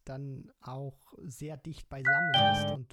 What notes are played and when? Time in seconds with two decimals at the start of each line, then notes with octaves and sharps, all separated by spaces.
2.05 F5 F#6 B6
2.34 G#2 D3 D5 G5 G7